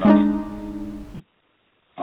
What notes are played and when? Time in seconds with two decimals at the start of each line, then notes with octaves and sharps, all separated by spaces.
0.05 G#3 D4 D#4